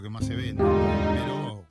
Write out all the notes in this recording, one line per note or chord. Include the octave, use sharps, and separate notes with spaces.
D2 G#2 C4
E2 D3 G3 G#3 D#4 F4 G4